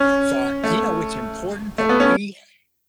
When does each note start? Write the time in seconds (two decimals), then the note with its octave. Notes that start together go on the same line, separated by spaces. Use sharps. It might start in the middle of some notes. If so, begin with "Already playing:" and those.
Already playing: C#4
0.64 A3
1.78 A3
1.89 B3
2.00 C#4